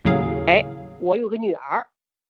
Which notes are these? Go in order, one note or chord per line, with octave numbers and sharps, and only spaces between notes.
D#2 A2 C#3 F#3 G#4 F5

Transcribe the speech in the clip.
哎。我有个女儿，